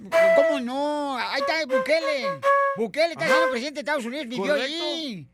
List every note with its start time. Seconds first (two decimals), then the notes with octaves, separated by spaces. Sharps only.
0.13 E5
1.39 C#5
1.70 C5
2.01 C#5
2.22 C#5
2.43 C#5
3.27 C5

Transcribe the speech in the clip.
¿Cómo no? Ahí está Bukele. Bukele está Ajá. siendo presidente de Estados Unidos, vivió ahí.